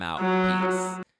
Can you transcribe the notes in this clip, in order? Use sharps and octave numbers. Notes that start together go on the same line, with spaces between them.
F#3